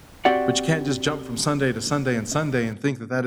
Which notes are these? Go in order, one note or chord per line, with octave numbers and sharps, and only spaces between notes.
C4 F#4 G4 D5 F#5